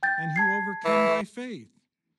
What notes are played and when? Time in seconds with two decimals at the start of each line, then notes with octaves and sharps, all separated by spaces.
0.03 G5 G6 A6
0.36 A5 G#6 C7
0.85 E3